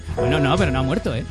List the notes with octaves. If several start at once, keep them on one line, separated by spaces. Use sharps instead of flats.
F#4 A#4 B4 E5